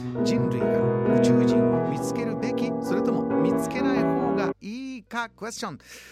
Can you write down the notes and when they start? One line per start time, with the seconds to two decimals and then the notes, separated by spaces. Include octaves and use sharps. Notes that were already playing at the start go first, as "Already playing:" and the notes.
Already playing: B2
0.15 G#3 B3 E4 A#4
0.37 B2
0.60 G#3 B3 E4 A#4
0.82 B2
1.05 G#3 B3 E4 A#4
1.28 B2
1.50 G#3 B3 E4 A#4
1.73 E3
1.95 A#3 C#4 G4 B4
2.17 E3
2.40 A#3 C#4 G4 B4
2.62 E3
2.84 A#3 C#4 G4 B4
3.07 E3
3.30 A#3 C#4 G4 B4
3.52 E3
3.74 G3 C#4
3.96 E3
4.20 G3 C#4